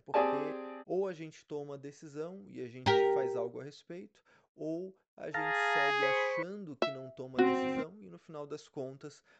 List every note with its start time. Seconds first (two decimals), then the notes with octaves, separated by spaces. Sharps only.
0.14 C4 G4 G#4 D5 G#5 A5
2.86 G4 A#4
5.34 G#4 F5 A5 A#5
6.02 C5 B5 C#6
6.82 E5
7.39 C4 F#4